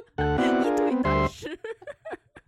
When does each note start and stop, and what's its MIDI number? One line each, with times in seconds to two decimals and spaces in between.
0.18 0.37 38
0.18 0.37 69
0.18 0.37 78
0.38 0.63 59
0.38 0.63 60
0.38 0.63 64
0.38 0.63 66
0.38 0.63 74
0.38 0.63 78
0.64 0.89 62
0.64 0.89 65
0.64 0.89 68
0.64 0.89 70
0.91 1.02 59
0.91 1.02 60
1.05 1.27 38
1.05 1.27 55
1.05 1.27 72
1.05 1.27 76
1.05 1.27 84